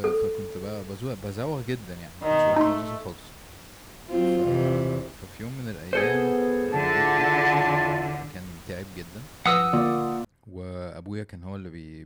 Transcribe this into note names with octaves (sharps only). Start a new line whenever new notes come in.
A4
D#3
A3 D#4 C6
F#3 C4 F4
C3 E3
B3 G#4 A4 C5
D3 E4 F4 A5
F3 B4 F#5 D#6 E6 A#6
D3 A#3 F4 D5 C6